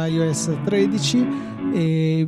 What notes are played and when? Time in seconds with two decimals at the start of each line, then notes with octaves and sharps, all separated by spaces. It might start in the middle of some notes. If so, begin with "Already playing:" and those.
0.09 A2 E4
0.31 E3 A3
0.52 C#3 D4
0.73 F#3 A3 C#4
0.94 C#3 E4
1.15 F#3 A3 C#4
1.37 A2
1.58 F#3 C#4